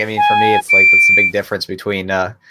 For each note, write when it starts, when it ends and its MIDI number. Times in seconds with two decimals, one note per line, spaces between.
0.17 0.59 80
0.69 1.26 98